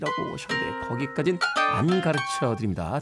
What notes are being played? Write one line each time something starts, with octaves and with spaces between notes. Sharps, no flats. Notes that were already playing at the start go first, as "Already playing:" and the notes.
B4 C6
C4 A#4
G#5 F6 F#6
D4 A4 D#5 G5
C4 F4
G5 C#6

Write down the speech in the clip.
라고 하셨는데 거기까진 안 가르쳐 드립니다.